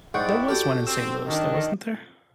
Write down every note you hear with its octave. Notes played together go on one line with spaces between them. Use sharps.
G#2 G#3 E4 D5 F#5 G5 C#6
F#4 G4 A4
C4 E6
D#3 D4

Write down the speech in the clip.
There was one in St. Louis, though, wasn't there?